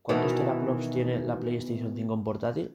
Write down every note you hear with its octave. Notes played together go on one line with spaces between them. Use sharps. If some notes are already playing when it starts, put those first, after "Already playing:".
B2 D#3 E3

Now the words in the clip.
¿Cuántos teraflops tiene la PlayStation 5 en portátil?